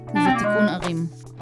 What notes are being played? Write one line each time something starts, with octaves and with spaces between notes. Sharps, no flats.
D4
C4
A#3
G#3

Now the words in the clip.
ובתיקון ערים.